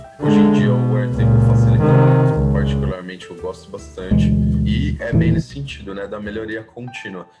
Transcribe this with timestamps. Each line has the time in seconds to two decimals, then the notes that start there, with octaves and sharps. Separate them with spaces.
0.21 D3 G#3
0.62 B2
1.12 C#2 A#2
1.82 C3 D#3
2.34 C#2
4.11 D2 B2 E3 G#3
5.12 D#1 D#2 A2 E3